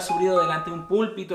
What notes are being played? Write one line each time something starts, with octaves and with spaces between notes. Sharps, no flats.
G#5
D#6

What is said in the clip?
subido delante de un púlpito,